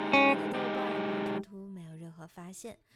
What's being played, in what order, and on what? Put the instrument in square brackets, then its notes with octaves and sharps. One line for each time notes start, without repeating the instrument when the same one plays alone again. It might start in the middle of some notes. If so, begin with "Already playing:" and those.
Already playing: [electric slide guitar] G#3 D#4 G4
[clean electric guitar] C#4
[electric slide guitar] G#3 D#4 G4